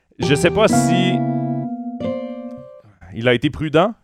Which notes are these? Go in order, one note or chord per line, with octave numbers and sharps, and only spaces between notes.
E2 G4 G5
C#3 A#3 B3 E4 F5
C5 D5